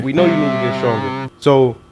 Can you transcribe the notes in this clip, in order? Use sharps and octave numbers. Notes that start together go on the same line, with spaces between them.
C3 G3 E5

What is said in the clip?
we know you need to get stronger. So